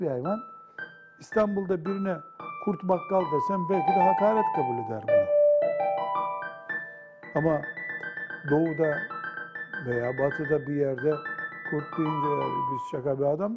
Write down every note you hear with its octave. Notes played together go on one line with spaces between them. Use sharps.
E6
G6
A6
E6
D6
D6
B5
G5
G5
A5
B5
A5
G5
D5
E5
G5
B5
D6
G6
A6
B6
A6
A6
A6
B6
A6
G6
A6
G6
G6
B6
A6
G6
A6
E6
G6
G6
A6
G6
A6
B6
A6
G6
A6
G6
E6
A6
A6
B6
A6
E6
D6
B5
D6
B5